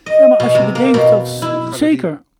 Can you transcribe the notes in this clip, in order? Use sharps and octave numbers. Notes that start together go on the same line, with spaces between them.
D#5
B2
C3
A#3
B2
E4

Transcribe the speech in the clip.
Ja, maar als je en bedenkt geen, dat, eh, zeker,